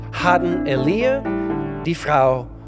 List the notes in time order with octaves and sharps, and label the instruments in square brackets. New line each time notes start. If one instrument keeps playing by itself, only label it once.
[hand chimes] D4
[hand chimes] C4 [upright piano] E4
[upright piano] E3 [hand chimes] D4
[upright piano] A3
A3
[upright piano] G3 [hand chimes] E4
[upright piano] D3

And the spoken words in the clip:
hatten Elia, die Frau